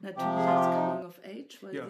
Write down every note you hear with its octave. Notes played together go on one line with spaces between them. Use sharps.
C3 F3 G4
G#4
F4
G4
D#4